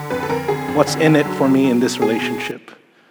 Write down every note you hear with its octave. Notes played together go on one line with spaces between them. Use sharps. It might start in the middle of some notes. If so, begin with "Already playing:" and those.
Already playing: D3
F2 B4
A4
F2 A#4
D3 G#4
F2
D3
D3
F#3
F#3
F#3
B2
B2 G#4
B2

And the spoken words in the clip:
What's in it for me in this relationship?